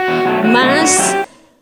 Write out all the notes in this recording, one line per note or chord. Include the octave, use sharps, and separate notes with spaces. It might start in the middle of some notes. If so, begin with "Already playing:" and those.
Already playing: F#4
E2
B2 F#3 A3
E2 F#4
B2 F#3 A3 F#4
D3 F#4
F#3 C#4 E4 G4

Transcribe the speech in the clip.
Mas